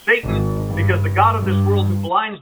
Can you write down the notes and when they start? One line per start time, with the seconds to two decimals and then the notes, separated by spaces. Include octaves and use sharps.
0.24 G#1
0.68 G2
1.40 G2